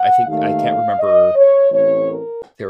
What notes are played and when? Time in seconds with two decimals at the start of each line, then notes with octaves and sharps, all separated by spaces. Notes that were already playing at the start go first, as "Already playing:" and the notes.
Already playing: F#5
0.27 D#2 D#3 A3 F5
0.99 D#5
1.35 C#5
1.71 A1 A2 A3 C4 C#5
2.08 A#4